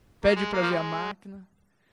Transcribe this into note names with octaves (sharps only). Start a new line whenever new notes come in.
A#3
G#3
A#3
F3
G#3